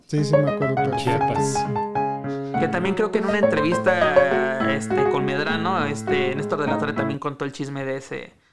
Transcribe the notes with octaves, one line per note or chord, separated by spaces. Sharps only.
G#3
C#5
G#3 D#5
E5
C#3 F#5
G#5
C#3 A5
G#5
G#3 A5
G#5
G#3
A5
C#3 G#5
C#3
A2 F#5
F#3
A3
D#5
A2 C#5
C5
A2 C5
C#5
F#3 D#5
C#5
A3 F#4
A2 E4
G#3 F#4
G#4
F#4
G#3
A2
A2
G#3 F#4
G#3
A2 D#4
A2 E4